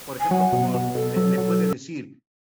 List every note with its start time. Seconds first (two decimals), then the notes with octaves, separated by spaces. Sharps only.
0.20 G#5
0.31 F#3 F#5
0.52 B2
0.74 B2
0.95 B2 A4
1.16 F#3
1.38 F#3